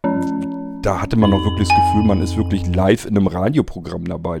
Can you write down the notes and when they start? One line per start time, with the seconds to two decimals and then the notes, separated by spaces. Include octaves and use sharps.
0.04 F3 C#4
1.22 F2 D#4 F#7
1.70 G#5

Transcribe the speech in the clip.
da hatte man auch wirklich das Gefühl, man ist wirklich live in einem Radioprogramm dabei.